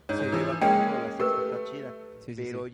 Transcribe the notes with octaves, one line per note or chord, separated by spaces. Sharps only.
G#2 C#5
E3 F3
G#3 A#3 C#4 G5
A3 G4 A#4 B4